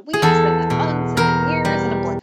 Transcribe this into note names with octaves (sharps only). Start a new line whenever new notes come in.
G#4
E2 A4
B2
E2 A#4
G3